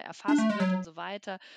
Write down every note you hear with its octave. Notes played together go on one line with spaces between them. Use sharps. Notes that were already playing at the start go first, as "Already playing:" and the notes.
D4
A3
G#3
F#3